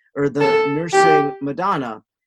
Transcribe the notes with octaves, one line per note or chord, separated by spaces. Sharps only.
A4
G4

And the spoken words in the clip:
or the nursing Madonna.